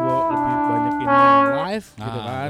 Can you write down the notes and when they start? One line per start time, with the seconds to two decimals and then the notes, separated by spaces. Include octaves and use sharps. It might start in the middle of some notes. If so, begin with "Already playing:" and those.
Already playing: E4
0.31 D4
1.06 C#4